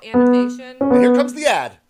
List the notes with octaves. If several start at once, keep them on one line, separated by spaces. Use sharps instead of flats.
B3
C#4
B3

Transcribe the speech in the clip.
animation. And here comes the ad.